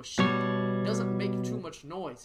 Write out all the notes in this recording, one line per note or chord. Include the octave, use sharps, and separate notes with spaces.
B2 G3 C#5